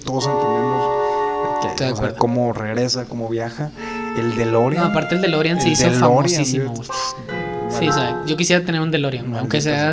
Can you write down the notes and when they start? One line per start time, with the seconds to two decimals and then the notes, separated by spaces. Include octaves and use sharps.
0.20 D4 F#4 G#4 A#5
1.65 C#5
3.76 A#3 G#4 A4
4.74 D#5 F5
5.54 G#5
6.89 G4 C5
7.29 F3 G#4 B4
7.86 F4 A4 E6 G6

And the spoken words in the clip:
Todos entendemos que, Estoy de o sea, acuerdo. cómo regresa, cómo viaja. El DeLorean. No, aparte el DeLorean se el hizo DeLorean, famosísimo. yo-. Sí, o sea, yo quisiera tener un DeLorean, aunque Maldita sea sea.